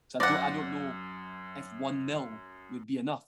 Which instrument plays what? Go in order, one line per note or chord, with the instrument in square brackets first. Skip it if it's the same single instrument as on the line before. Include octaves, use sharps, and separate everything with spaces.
[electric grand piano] F#2 A#6 [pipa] D5 F#5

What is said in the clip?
So I don't, I don't know if one 0 would be enough.